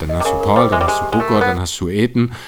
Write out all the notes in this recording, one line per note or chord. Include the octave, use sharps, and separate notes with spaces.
D#5
C3
C#3 A#4
A#4
G3 C5
G#3 E5
G3
G#3 G4
G4
G#3
A3 A#4
A#4
B3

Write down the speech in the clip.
Dann hast du Paul, dann hast du Booker, dann hast du Aiden,